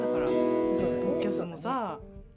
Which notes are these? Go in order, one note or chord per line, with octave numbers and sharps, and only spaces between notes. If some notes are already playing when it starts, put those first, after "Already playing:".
Already playing: B2 F#3 B3 D#4
B2 G#3 B3 E4
E3 B3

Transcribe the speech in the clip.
だからそうだね。ポッドキャストもさ、